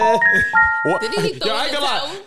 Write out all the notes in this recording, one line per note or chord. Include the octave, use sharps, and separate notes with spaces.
E5 A#5
G#6 A#6
A5 F6 A#6